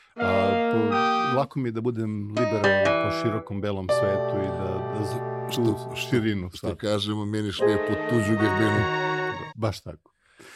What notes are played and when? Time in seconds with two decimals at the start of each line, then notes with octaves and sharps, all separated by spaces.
0.18 A#3 D#5 F5
0.91 G4 G5 D#6
2.37 D#4
2.64 G3
2.85 E3
3.89 B2 A3 G4 D5
7.59 D#3 A3 G#4 C5 D#5
8.39 D#3 F#4 C#5 A#5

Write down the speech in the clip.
A po, lako mi je da budem liberalan po širokom belom svetu i da, da tu što, širinu. Što, što kažemo, meniš lijepo tuđu gerbinu. Da, baš tako.